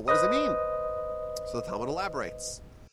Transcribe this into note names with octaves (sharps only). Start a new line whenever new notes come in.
B4 C5 D#5 D#6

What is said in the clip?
What does it mean? So the Talmud elaborates.